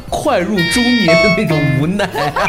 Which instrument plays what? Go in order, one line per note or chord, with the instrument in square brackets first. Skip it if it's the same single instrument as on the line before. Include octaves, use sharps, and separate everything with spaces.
[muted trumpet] A#4
[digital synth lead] E5 [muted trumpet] C#6
[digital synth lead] D#3 [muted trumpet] F4